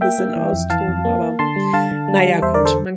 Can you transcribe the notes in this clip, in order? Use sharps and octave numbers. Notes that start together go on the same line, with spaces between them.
A#3 E5 G5
A#3
E3
F2
E3 F5 A5
F2
A#3
A#3
D3 A5 C6
G3
D3 F5 A5
D3
G3
G3
E2 C5 E5
A#4 D5
D3
A4 C5